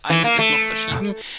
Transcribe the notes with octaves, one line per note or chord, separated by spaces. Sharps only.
E3
A#3
A3